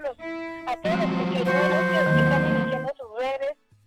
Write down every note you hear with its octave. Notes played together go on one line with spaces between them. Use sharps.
E4
F3 F#3 G#3 C4 C5
F#4 C5
D#2 B2 D#3 C4
A3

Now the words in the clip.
los a todos los pequeñuelos que, que están iniciando sus redes,